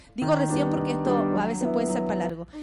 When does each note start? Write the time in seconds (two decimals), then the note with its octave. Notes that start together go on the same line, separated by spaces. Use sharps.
0.22 D#3
0.49 G3 B3 D4
0.77 D#3
1.06 G3 B3 D4
1.33 F#3
1.61 B3 E4
1.89 F#3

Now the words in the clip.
Digo recién porque esto a veces puede ser para largo.